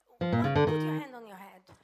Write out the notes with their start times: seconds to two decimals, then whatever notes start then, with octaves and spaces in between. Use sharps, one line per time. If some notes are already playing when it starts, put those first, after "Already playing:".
0.21 F3
0.32 A#2
0.44 C#3
0.55 D3
0.67 D#3